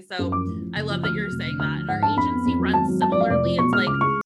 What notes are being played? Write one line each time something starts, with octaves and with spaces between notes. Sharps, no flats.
F#2
F3 D6
A1
F3
F#1
F3
D2 F6
F#3
F1
D3
D2 F6
F3
G#2 F#5
D4 A5
F2 B5
B3
F2
F#3
G#1 A5
F#3
G#1 A5
D5
F3 F5
F1 D5
F3
B1 C#6
G#3 F6
C#2 D6
G#3 C#6